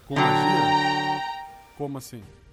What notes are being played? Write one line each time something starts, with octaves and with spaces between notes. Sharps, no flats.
D3 F#3 G5 A#5